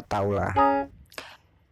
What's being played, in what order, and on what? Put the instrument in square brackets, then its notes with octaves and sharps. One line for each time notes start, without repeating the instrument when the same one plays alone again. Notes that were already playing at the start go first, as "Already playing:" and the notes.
[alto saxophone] C#4 [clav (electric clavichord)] G#4 A#5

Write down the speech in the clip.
tahu lah